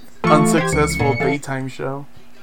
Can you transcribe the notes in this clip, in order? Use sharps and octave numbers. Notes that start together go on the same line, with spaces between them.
E3 A3 F4 A4 C#6
G4 C5 G#6
C#2 C#7
A#2
E3 A4 F5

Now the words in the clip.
unsuccessful daytime show.